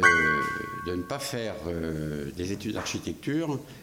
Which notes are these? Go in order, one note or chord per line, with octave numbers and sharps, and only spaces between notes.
C#6 F#6 G6 B6 C7